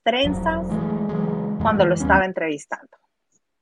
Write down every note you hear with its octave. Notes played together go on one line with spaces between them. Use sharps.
E1 F3 F#3
E3 F3 G#3 A3
C#3 E3 F#3 G#3
F2 D3 G#3 A3
E3
D#2 G3 B3 C#4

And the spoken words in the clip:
trenzas cuando lo estaba entrevistando?